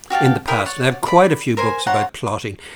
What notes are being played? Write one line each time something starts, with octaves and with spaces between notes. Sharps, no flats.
F#4 G4 F5 A5
E4 G#4 A#4 G5
C#5 D5 F#5
D5 B5
A#4 C5 G#5
F4 C#5 F#5 A#5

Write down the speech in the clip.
in the past. And I have quite a few books about plotting.